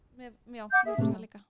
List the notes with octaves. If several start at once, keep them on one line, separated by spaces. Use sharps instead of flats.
F#5 D6 G6
G#4 E5
C3 A3 D4